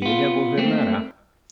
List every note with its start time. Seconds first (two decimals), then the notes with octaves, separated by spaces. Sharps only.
0.02 B3 F4
0.57 A3 A#3 C4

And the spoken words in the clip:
ele a governará.